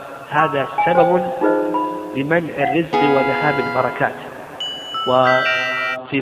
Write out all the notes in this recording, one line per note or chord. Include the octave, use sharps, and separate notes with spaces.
D#5 A#5 C#6 E6
G#5
C5 G5
D#4 F4 G#4 B4 C5 D#5
B5
F5 F#5
B3 G#4 F5 B5
F#7
E6
F6 G6 B6
F6 A#6 D7 E7 F7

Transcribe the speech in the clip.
هذا سبب لمنع الرزق وذهاب البركات. وفي